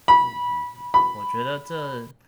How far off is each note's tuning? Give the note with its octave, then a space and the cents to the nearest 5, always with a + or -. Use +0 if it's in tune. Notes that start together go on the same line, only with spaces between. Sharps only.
B5 -20
B5 +5